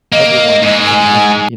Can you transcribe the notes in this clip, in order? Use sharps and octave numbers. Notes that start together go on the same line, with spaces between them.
A#3 D#5
G#2 G#3
G#5